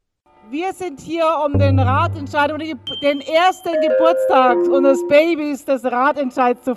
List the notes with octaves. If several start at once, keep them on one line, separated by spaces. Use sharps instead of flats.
G2
G7
D#5
C5
F4